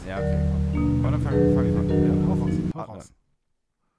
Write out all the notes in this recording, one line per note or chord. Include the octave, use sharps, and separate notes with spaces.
D#2 D3 F#3 A#4 D5
B2 A#3 D4
F2 D#3 F#3 D4 G#4 B4
F#2 D#3 F#3 D4 F#4 A#4
F3 A#3 D#4